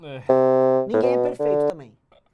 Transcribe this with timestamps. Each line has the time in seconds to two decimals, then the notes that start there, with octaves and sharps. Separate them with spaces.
0.29 C3
0.93 A2
1.03 B2
1.40 D3